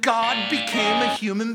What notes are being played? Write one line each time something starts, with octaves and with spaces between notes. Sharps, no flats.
D5 F5
C#4 A#4 D#5 G#5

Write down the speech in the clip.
God became a human